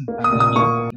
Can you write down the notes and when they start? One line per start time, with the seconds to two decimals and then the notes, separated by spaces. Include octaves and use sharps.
0.08 A#3
0.24 D#6
0.32 A#2
0.40 D#6
0.56 A#3 C#6